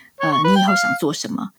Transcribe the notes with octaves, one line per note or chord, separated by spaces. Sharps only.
C#5
C#6
B4
G5
F5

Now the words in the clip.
呃，你以后想做什么？